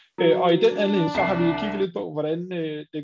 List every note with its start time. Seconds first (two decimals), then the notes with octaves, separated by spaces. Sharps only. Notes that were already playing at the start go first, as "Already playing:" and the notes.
0.18 F#3
0.71 D4
1.14 C2 C7